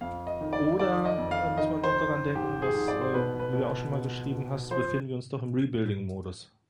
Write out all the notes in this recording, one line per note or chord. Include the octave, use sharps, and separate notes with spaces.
F2 F5
D#5
D#3
D5
D#3 D5
D#5
F2
F5
D#3 D#5
C5
D#3
G#2 G4
G#4
G#2
D5
C5
B2 B4
B4
B2
B4
B2
B2
F3 C5